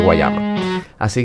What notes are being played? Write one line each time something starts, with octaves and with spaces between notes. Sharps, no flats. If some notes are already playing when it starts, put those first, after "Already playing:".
Already playing: G#3
F#3